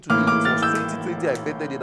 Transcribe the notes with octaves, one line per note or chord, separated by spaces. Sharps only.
A2 E3 A#3 D6 F6
D6 F6
F6 A6
E6 G6